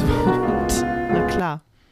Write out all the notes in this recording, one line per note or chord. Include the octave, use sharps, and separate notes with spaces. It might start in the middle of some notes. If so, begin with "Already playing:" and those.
Already playing: B1 B2 G#3 B3 D4
A#4
F#4
C#2 B2 G#3 B3 F4
F4
C#2 B2 G#3 B3 F4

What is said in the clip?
überhaupt? Na klar.